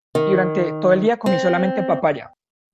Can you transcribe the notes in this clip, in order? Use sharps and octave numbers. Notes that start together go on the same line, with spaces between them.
D#3
C4